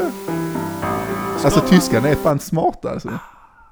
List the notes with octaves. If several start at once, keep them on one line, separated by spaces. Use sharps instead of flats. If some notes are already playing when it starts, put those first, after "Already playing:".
G3
E3
G2
A1
G3
E3
C4
G3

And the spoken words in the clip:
Alltså skapar- tyskarna är fan smarta alltså.